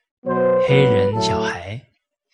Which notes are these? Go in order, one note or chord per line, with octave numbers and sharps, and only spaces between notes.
B2 F#3 B3 C5
G2 F#3 B3 B4
A2 F#3 A3 A4